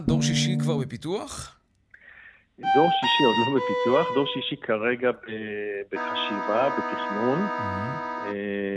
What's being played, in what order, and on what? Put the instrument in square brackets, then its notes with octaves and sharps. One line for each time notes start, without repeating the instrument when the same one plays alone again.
[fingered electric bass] D3 A#3
[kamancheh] G5
A#5
B4
[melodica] B3 D#4 E4